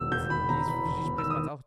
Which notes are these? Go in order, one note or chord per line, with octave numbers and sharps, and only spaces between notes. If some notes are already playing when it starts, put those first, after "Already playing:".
Already playing: E1 D#3 E6
E1 G6
E1 B5
E1 A#5
E2 B5
E2 B5
E1
D#3 E6
D#6